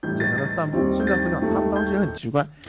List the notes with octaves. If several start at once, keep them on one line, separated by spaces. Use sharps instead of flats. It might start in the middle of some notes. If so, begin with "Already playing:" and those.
A2 E3 G3 D#4 G6
A6
A6
D#2 D#3 G3 C4
G6
A6
D#2 D#3 A3
G6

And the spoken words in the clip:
简单的散步。现在回想，他们当时也很奇怪，